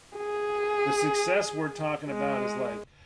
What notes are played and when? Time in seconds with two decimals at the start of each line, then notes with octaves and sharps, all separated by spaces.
0.17 G#4
2.09 G#3